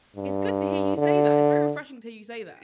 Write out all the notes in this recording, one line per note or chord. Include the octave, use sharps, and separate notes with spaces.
G2
D3